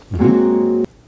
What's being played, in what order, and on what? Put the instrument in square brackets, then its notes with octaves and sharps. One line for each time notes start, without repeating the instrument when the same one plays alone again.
[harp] G#2 F#3 G#3 A#3 C4 F#4